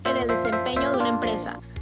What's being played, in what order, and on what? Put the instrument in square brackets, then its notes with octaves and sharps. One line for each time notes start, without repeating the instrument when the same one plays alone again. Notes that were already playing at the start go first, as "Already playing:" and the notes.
[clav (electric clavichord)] A#2 C5 E5
F3 C5 E5
F5
F3 C5 E5
A#2 C5 E5
G4
A#2 D4 F4
F3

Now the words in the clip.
en el desempeño de una empresa,